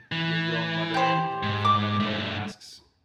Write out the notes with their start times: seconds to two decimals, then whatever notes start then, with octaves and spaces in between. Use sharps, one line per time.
0.12 E3
0.94 G4 C5
1.43 G#2
1.65 D6
2.00 G2 A3